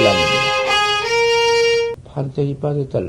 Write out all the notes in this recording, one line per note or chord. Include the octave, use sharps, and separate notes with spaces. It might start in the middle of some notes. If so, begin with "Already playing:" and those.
Already playing: G#4 C5
G#4
A#4